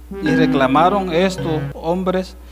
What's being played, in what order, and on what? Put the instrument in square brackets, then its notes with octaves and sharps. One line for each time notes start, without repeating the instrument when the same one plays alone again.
[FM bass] G3
[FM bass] D#3 [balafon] C4 B4
[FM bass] F#3
[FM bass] C#3 [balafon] B4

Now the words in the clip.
y reclamaron estos hombres